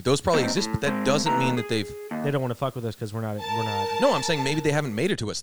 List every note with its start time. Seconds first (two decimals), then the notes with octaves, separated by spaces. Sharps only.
0.34 A#2 F#3 G3 B3 C4 D#4
0.57 A2
0.87 G#3 C4
1.26 D#2 A2 E3 A#5
1.57 G#4
2.11 D#2
3.40 A#4 A5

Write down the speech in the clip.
Those probably exist, but that doesn't mean that they've. they don't want to fuck with us because we're not. We're not. No, I'm saying maybe they haven't made it to us.